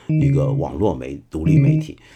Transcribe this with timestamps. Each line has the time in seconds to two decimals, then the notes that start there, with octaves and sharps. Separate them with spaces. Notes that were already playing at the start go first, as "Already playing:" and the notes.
0.09 D#3
0.22 C#3
1.46 D#3
1.57 C#3
1.66 D#3